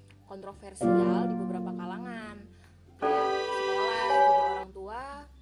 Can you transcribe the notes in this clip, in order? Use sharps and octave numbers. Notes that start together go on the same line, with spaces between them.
F#3 A#3 F4 G4 D5 F5
C#4 G4 A4 B4 D5 B5
C#5 G#5